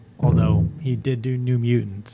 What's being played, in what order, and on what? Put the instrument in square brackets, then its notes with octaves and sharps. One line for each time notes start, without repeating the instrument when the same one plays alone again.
[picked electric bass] D3
E2
E3
G#2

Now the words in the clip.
although he did do New Mutants.